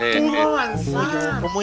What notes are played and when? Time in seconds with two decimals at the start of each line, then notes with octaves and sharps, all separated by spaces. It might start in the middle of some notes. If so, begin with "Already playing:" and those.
0.02 E6
0.15 A#3
0.29 C#6
0.44 A4
0.59 G#5
0.74 A#1
0.87 C#3
1.03 D#4
1.15 E5
1.31 C2
1.44 B5